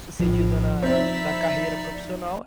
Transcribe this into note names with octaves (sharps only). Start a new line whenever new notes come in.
A#1 A2 F3
C4 D#4 E4 D5 E5 B6